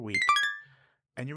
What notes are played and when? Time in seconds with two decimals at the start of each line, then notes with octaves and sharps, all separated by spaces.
0.14 C7
0.22 B6
0.29 D6
0.36 G#6
0.43 A6